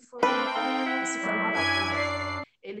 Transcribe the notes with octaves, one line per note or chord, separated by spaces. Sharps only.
C4 D4 A4 B4 F5 G5
D#4 A4 F5
E4 F#5
F#3 G3
F#2 D4 G#5 G#6
D5 C7